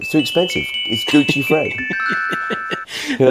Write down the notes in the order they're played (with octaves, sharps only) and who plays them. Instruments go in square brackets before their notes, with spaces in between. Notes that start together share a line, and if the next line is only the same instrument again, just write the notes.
[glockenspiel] E7
F#7
G7
F#7
C#7
D7
F#7
F#7
E7
E7
D7
C#7
A6
G6
E6
F#6